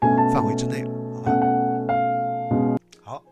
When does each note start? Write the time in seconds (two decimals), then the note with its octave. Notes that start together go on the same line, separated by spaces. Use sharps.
0.02 B2 A3 C#4 G#5
0.18 A5
1.26 B2 A3 C#4 F#5
1.42 F#5
1.89 F5
2.51 B2 G#3 C#4